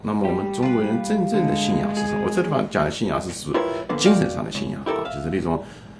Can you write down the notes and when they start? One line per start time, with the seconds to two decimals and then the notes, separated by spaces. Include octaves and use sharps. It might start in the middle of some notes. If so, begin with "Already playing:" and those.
0.25 G3 G4
0.63 F4 B4
1.34 D3 G#3
1.97 G#4
3.54 E4 F4 G4 A#4 B4 C#5
3.89 A#2 D3 F3 A#3 B3
4.05 B2 F#4 D5 F5 G5
4.55 C#2
4.86 E4 G4 A4 A#4
5.05 E5 F5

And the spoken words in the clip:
那么我们中国人真正的信仰是什么？我这地方讲的信仰是指精神上的信仰啊，就是那种。